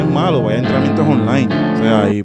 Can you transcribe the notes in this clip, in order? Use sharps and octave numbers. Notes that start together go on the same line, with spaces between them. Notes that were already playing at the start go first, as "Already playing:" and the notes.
Already playing: F2 C3 D#3 G#3
G#2 F3 A3 C4
D3 F3 A3 C#4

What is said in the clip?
es malo, vaya entrenamientos online. O sea, y